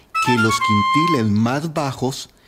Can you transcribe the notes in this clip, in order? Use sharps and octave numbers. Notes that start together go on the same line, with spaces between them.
E6
A5
F6
C#6
C6